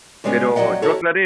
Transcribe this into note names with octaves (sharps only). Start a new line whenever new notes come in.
C#3 G3 G#3 A#3 B3 C#4
F2 F#3 D5 D#5 F#5 G5
E4 F#4 A4 A#4 C#5